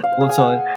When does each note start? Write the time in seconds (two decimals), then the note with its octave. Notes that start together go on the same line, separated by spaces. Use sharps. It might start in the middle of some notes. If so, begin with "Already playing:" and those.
0.04 F5
0.12 C5
0.21 G#4
0.29 G#5
0.38 F#5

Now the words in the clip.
我说